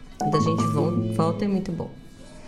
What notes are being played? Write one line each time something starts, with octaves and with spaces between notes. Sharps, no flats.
G#3 F#5
C#6
A2
C#6
A2 D6
F3
A2
G#3
G#3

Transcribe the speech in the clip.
da gente volta é muito bom.